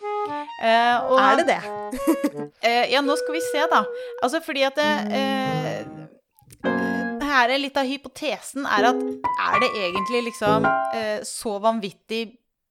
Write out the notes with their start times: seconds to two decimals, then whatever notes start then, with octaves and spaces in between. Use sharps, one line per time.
0.02 G#4
0.26 D4
0.48 A#5
0.97 C4
1.31 G5
1.60 G#3
1.98 C#5
2.31 D3
3.05 B4
4.82 G#3
5.47 D#3
6.64 F#2 B2 A#3 C5 G#5
8.77 C4 G#4 B4
9.24 B5
9.53 C#6 D6 B6 D7
9.95 C6
10.46 A1 G#4 B4
10.64 E5 G5 C6 F6